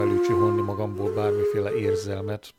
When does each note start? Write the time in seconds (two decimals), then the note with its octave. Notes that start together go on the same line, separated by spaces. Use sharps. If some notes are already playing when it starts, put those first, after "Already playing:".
Already playing: F4
0.95 F#4
1.04 A4
1.13 G#4
1.69 A4
1.82 A4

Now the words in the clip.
előcsiholni magamból bármiféle érzelmet,